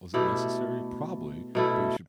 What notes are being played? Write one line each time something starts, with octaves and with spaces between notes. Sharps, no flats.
B2 A3 E4 G4
B2 A3 E4